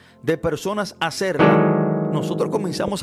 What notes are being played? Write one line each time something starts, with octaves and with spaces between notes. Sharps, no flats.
D#3 E3 F#3 G#3 A4 D5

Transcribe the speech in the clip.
de personas hacerla, nosotros comenzamos